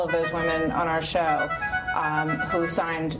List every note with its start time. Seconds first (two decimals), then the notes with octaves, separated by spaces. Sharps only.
0.08 B4
0.23 D#5
0.38 D#5
1.27 E5
1.38 F#5
1.50 E5
1.61 G#5
1.73 F#5
1.87 F#5
2.02 G#5
2.17 F#5
2.28 E5
2.39 F#5
2.50 E5
2.61 C#5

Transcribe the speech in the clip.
of those women on our show um, who signed